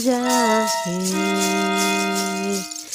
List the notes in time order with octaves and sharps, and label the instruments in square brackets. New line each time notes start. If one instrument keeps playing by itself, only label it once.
[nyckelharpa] E5 A#5
D#4 F5